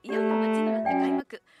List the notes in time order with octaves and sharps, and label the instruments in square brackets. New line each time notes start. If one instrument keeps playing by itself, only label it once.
[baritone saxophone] A3 [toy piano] G4 D5
[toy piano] B4 A#5
F4 E5
[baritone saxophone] F#2 [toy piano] D5 G5 G#5